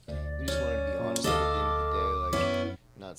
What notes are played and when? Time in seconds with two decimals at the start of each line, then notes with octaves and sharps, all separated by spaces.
0.08 D2 D5
0.48 C#4
0.99 A#2
1.24 D2 A4 D#5 F5 D6
2.33 F#2 B3 C#4 E4